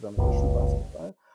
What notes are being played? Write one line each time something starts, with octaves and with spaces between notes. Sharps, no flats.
F#1 C#2